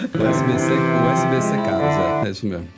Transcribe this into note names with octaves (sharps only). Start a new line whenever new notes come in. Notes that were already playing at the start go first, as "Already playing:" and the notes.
E3
C3
D3
C3 E3
F3
G#3
E4
D3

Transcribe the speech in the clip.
USB-C, USB-C caros, é, é isso mesmo.